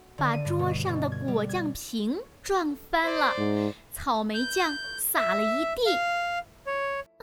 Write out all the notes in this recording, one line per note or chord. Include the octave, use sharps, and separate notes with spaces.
D3
D#7
G2
B2
B2
G#6
G3
G#6
C5 D5
G#2
G6
E5
F5
C#5